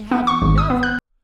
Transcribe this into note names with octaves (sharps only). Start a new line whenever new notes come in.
B3
C#6
G#1
D#6
B3
F#6